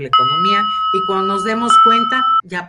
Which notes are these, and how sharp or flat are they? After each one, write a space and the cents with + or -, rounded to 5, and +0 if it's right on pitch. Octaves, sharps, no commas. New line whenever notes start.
E6 -40
E6 +5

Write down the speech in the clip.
la economía. Y cuando nos demos cuenta, ya